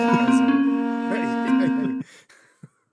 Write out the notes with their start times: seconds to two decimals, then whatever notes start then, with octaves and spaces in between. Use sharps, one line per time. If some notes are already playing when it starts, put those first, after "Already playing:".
Already playing: A#3
0.08 B3
0.28 C4
0.48 C#4
0.68 A#3
1.48 C4